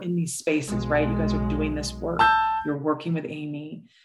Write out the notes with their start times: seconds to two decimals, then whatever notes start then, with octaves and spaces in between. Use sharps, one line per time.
0.67 B1 G#3
2.19 A5 E6 G6